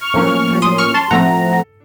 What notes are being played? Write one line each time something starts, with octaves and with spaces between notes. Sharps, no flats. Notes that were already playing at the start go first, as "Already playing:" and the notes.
Already playing: C#6 F6
A2 F3 A#3 C#4
C6 D#6
C#6 F6
A5 C6
A2 F3 A3 C4 F#5 A#5